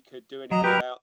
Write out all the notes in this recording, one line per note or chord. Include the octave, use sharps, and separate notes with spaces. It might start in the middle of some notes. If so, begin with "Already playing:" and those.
F#3 D#5 A#5
G4 A#4 B4